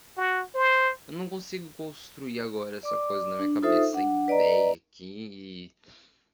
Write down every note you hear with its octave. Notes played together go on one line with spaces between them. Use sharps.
F#4
C5
D5 D6
D4
D#4 F4 A4 C5 E5 D#6
D4 F#5
B4 D5 D#5 A#5